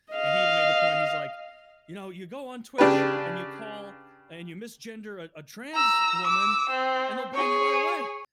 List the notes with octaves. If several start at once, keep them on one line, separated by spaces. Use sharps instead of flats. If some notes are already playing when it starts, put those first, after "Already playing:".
D#5 F5
C#3 D4 G4 B4
A#5 E6
D6 E6
C4
G#4 C#5